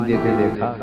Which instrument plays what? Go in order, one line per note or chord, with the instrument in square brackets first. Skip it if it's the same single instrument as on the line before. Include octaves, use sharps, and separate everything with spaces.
[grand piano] A2 E3 A3 G4
F4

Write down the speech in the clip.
دیتے دیکھا،